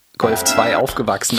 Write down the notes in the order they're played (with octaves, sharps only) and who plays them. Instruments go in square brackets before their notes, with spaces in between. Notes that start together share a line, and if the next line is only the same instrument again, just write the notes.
[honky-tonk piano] F2 [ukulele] E5 G5
[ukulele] D4 F4 [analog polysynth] E5 E6 [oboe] F5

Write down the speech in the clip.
Golf 2 aufgewachsen,